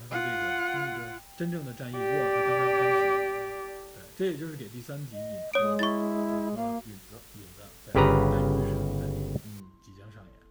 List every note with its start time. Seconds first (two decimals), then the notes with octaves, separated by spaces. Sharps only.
0.11 F4 F#5
1.97 G4 D5
5.13 D#5
5.54 G#3 C#5 D#6 D7
5.79 E4 C#6 A6
6.57 A#3 F5
7.95 G1 C#3 G4 B4 A#5